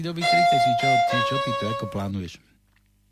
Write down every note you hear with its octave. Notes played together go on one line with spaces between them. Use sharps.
F5
F5
C#5